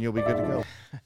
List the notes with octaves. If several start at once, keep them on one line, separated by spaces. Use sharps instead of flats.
D5
G#2 E5
F3 D5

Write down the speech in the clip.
You'll be good to go.